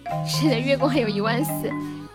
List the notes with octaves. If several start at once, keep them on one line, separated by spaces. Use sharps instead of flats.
F5
D#3 D#5 G5
D#3
D#5 G5
B3
D#3 F5 G#5
G3
D#3
G#5
D4 D#5 G5
D4